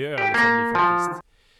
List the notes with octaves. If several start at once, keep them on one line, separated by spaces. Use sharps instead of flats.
G4
A#3
F3